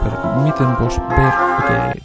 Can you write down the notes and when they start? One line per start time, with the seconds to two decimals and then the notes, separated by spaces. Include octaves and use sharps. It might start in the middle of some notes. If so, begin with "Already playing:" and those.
Already playing: C3 F4 G#4
0.10 C#4 A#4
0.23 E4
0.36 E3 F4
0.49 G4
0.60 C4 A#4
0.85 F3
1.10 F3 G#4
1.23 G4
1.36 C4 F4
1.48 G4
1.60 C#4 G#4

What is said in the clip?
permiten vos ver o que